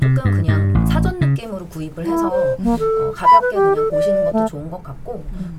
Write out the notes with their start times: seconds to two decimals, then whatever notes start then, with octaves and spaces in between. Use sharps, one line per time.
0.02 C3
0.25 G2
0.48 G2
0.75 A1
1.21 C#3
2.04 E4
2.31 C5
2.63 A#3
2.79 A4
3.25 B5
3.41 B4
3.54 G4
3.76 A4
3.91 D5
4.33 A3